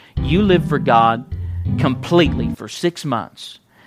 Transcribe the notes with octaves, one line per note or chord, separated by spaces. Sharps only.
C2 F2 C3 E3
D3 E3 G3
F2
G#2 C#3 G3 B3
C3
D#2 E3 A#3 C#4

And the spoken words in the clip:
You live for God completely for six months.